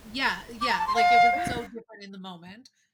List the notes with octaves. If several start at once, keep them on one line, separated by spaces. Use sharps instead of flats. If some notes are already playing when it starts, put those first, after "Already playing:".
D6
A#5
A5
C6
F5